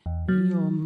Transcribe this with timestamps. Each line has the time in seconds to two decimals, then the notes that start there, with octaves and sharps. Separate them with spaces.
0.06 E2
0.28 F#3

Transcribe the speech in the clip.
io